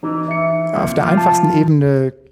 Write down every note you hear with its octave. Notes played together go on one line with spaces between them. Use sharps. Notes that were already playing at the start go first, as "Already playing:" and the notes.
E3 D#4
E5 C#7
C3 F3 A#3
F3 F4
A5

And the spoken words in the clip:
Auf der einfachsten Ebene